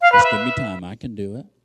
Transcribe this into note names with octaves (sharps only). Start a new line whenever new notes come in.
F5
B4
E5